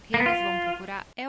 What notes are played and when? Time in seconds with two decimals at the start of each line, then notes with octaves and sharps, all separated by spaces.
0.14 A#3
0.20 B3
0.26 F4